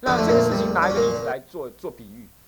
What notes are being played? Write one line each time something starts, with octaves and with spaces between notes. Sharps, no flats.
F2 D3 F3 D4
A3
A#2 A#3
G3
D4
C#4
A#2 A#3